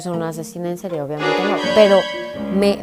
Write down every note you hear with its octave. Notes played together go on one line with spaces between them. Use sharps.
D4 F#4 G#4 A#4 B4 C#5
C#5 B5 G6 G#6
C#2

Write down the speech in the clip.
sea una asesina en serie, obviamente no, pero me,